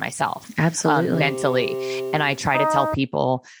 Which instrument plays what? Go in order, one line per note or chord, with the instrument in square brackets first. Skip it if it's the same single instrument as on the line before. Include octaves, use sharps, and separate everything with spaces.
[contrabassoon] C3
[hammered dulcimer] D#4